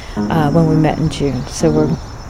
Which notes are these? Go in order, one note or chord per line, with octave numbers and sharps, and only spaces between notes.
G#2
A#2
C#3
C#3
D#3
A#2
C3